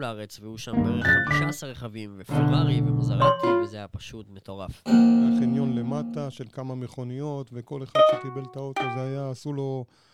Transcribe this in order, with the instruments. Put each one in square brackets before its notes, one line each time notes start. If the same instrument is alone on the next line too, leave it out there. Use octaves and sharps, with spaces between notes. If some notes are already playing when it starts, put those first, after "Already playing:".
[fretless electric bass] G2 D#3 A#3
[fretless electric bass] F#2 C#3 F3 [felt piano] F#6 A6
[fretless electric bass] D3 [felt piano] D6 B6
[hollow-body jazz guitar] B1 D3 D#5
[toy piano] C#5 C6
[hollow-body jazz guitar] F4 B5
[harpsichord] D#2 A#2 F3 A#4 F#5 G5
[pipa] D#5
F#4
G4